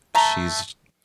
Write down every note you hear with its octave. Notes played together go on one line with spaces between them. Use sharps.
A3 A5 A#5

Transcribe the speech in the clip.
she's